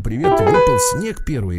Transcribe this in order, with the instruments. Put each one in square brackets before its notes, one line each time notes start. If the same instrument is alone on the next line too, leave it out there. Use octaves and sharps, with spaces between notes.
[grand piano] G4
E4
A4
G#4
B4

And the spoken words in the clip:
привет. Выпал снег первый,